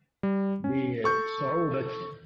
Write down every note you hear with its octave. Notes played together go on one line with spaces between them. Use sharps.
G3
C#4
A4 C#6 G6